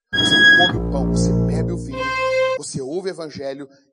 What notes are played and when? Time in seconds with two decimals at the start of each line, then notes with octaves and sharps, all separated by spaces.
0.16 G#6
0.72 A#1
1.97 C5